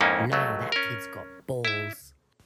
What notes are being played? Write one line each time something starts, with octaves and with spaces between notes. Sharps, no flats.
F2 G#2 A#3 C#4 D#4 E4
C#2 F#3 A3
C#4 A#4
E4 E5